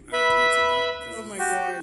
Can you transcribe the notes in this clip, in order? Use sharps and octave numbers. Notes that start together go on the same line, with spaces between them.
B4 E5 B5
F#4 G4